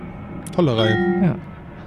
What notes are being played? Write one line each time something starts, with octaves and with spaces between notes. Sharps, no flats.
F#3 G3 F4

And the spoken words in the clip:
Tolle Reihe. Ja.